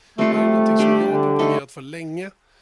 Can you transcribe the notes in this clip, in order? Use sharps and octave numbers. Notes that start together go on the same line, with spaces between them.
G3 A3 C4 F4 A4
A3
G3 D4 G4
D3
A3 D#4 A4